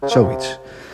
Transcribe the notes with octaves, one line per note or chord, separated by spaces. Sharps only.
C#3
A#3
C3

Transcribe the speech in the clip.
Zoiets.